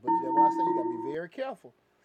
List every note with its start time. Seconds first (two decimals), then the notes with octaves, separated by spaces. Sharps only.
0.08 E4
0.37 E4
0.67 F4